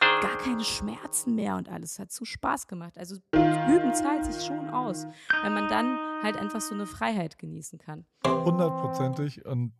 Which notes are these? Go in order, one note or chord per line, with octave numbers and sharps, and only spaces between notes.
D#3 D4 G#4 C5
D#3 F4
D#4 G6
C3 E3 C4 C5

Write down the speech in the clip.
gar keine Schmerzen mehr und alles hat so Spaß gemacht. Also üben zahlt sich schon aus, weil man dann halt einfach so eine Freiheit genießen kann. Hundertprozentig. Und